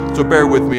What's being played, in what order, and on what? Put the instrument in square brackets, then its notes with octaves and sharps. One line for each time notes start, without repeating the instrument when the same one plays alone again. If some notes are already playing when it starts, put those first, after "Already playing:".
Already playing: [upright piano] C#2 C#3 E3 A#4
E2 C#3 E3 A4